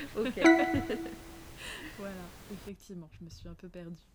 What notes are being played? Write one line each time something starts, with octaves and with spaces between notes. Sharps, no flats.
E4 F#5 B6